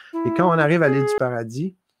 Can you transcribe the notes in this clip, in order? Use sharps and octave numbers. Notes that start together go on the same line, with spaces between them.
E4
G#4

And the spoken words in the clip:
Et quand on arrive à l'île du paradis,